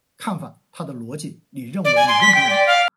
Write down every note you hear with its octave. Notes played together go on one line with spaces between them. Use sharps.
D5
G#5
C6
B6
G5
D5
F5